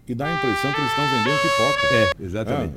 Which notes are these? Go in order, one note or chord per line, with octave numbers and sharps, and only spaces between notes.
G4
A4
C#5
C#5